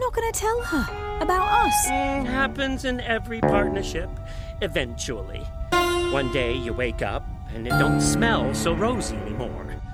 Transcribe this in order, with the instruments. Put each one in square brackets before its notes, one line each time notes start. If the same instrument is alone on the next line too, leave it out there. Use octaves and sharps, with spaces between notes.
[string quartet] F6
G#4
G#5
F#5
D2
[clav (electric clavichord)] D2
[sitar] F4
[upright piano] D2 [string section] A2 [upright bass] D3 [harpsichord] F5 G5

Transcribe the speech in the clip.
not going to tell her about us. Mm, happens in every partnership, eventually. One day you wake up and it don't smell so rosy anymore.